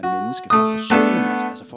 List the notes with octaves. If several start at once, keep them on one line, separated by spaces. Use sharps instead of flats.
F#4
A3 D#6
A3 B3 D4 A4